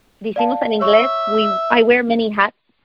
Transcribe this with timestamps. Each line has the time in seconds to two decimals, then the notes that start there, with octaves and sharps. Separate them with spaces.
0.36 D5 F5 A5
0.81 C#5 E5 C#6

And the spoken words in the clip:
decimos en inglés, we, I wear many hats,